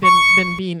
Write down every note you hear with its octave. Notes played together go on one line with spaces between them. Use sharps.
C#6